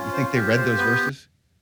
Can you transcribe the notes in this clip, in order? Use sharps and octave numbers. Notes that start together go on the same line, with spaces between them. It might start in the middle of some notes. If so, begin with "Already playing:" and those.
Already playing: C#4 F4
C5
G4
C5
B3 B4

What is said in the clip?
You think they read those verses?